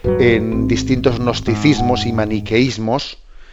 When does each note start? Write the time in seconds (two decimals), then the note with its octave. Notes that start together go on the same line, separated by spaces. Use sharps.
0.04 D1 G2 F#3 F#4 B4
0.52 G#1 C4
1.47 G#2
1.76 F2 F#5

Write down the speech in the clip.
en distintos gnosticismos y maniqueísmos